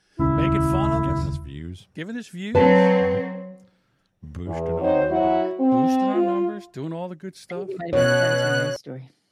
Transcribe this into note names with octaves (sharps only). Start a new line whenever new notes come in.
D#1 C#2 C#4 E4
F#3 C4 B4 A5
E2
C4 D#4 F#4 C5 C#5
F#3 E4 F#4
C4
F4
B2 C#5 F#6